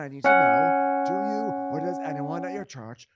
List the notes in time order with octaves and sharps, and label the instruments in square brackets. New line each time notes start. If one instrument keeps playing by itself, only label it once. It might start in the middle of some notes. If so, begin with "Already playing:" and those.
[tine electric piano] C#4 F#5